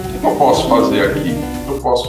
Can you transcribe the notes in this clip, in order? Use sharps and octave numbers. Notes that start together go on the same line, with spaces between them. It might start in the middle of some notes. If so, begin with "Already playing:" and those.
Already playing: F#3
A2
G3 D4
C3 D#4
D4
E3 D#4
C4 D4
G3 D#4
D4
C3 D#4
D#3 D4
A#3 D#4
D4
B3
B2